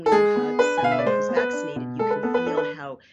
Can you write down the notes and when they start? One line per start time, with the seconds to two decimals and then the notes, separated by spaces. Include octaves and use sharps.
0.06 A4
0.12 G#3 G#4
0.35 B3
0.59 D4 B4
0.77 G#5
0.82 B2 F5
0.91 E5
0.98 D5
1.05 G#3 C5
1.29 B3
1.37 B4
1.53 D4
1.76 B2
1.99 G#3 A4
2.10 B4
2.23 B3 A4
2.34 B4
2.46 D4 A4
2.57 B4